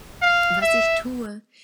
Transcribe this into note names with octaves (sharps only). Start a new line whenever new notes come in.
F5
E5